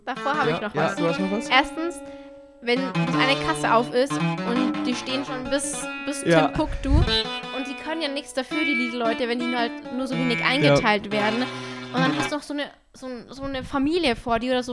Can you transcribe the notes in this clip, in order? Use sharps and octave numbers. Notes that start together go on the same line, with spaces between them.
A3
A3
B3
G3
D4
C#4
D4
D4
C#4
F#3
E3
E3
D3
D3
E3
F#3
F#2
G2
G2
A2
B2
D3
C#4
D4
B3
C#4
B3
A3
B3
B3
E4
D4
E4
D4
C#4
E3
C#3
B2
E3
D3
C#3
B2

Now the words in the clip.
Davor habe ja, ich noch ja, was. du hast noch was? Erstens, wenn bloß eine Kasse auf ist und die stehen schon bis, bis Ja. Timbuktu und die können ja nichts dafür, die Lidl-Leute, wenn die halt nur so wenig eingeteilt werden. Und dann hast du noch so eine, so, so eine Familie vor dir oder so